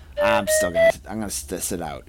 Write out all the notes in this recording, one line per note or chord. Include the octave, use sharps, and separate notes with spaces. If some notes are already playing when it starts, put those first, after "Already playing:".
D5
D#5
E5